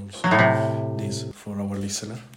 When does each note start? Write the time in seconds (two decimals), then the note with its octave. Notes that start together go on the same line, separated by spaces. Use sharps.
0.24 F#3
0.31 A2
0.39 C3